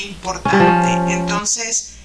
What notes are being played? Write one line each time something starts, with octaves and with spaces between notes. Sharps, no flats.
C#4
G3
F3
C#4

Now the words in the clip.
importante. Entonces,